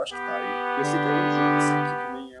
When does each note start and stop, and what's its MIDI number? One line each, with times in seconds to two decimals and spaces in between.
0.13 2.25 59
0.13 2.25 67
0.82 1.97 50